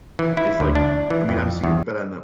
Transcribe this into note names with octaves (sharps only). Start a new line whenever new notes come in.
E3
E4
D2
D4
E3
F2
E2